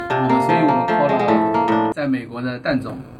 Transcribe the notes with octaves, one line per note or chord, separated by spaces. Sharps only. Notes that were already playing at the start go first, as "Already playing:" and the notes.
Already playing: F4
C3 D4
A#3
F3 A3
A#3
F3 A3
G#3
G#3
A2 A3
A#3
A2 D4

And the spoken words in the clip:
我们所以我们 call 了 在美国的蛋总。